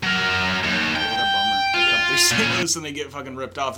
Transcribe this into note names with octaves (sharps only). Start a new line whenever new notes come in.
F#3 A#4
D#2
G5
F4
A#2 C#4